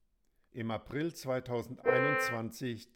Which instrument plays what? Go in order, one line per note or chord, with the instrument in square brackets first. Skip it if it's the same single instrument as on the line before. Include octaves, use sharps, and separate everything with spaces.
[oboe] C4 [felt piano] A4 B4 C5